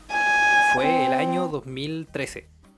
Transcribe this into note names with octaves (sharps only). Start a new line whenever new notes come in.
G#5
C4